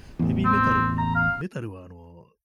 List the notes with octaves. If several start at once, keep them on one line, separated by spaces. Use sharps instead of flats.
A1 E2
C4
A#5
F5